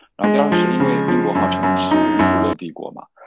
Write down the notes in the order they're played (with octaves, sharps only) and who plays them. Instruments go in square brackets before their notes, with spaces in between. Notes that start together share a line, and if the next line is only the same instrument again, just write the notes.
[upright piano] G#3
F3
C#3
F3
F#2
F#2
D#4
F#2